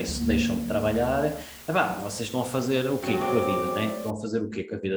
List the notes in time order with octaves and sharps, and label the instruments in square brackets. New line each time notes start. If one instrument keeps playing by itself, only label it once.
[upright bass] D2 A#3
[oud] G2 F#3 [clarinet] F#4
[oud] F#3 G#3 C4 [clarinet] D6
[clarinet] D5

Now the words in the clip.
e se deixam de trabalhar, epá, vocês estão a fazer o quê com a vida, né? Estão a fazer o quê com a vida?